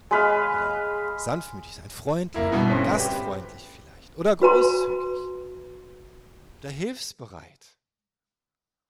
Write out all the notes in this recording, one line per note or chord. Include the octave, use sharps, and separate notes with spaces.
G#3 B4 F5
F#1 A#3 E4
G2 B2 B3 E4
G1 C4 C#4 B6
G4 B4
F#4 B4 A#5 C6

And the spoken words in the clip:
Oder sanftmütig sein, freundlich, gastfreundlich vielleicht. Oder großzügig. Oder hilfsbereit.